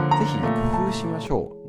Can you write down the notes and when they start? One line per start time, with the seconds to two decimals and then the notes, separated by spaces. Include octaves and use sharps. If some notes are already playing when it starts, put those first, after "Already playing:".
Already playing: D3 F3 A#3
0.11 A#5
0.42 A#2 A3
0.73 A5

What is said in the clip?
是非工夫しましょう。